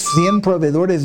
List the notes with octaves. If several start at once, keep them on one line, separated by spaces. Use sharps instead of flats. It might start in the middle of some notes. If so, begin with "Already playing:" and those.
D6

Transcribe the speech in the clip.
100 proveedores